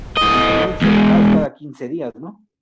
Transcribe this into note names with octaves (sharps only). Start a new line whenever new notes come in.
A2 D#5
E2 G#3